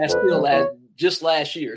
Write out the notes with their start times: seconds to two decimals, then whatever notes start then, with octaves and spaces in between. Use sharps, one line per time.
0.08 F2 B4
0.30 C3 E3 G3
0.50 E2 C#5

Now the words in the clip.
last pill last just last year.